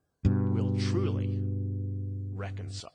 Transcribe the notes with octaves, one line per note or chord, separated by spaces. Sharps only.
G2 B2